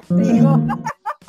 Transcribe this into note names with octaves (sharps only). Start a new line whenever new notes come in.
F3
A3
A#3
D#3